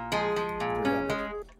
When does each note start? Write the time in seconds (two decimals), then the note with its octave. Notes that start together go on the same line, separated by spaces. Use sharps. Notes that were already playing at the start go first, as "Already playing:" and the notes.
Already playing: A#2
0.12 F3 G#3 G#4
0.36 F3
0.60 A#2
0.85 C#4
1.10 G#3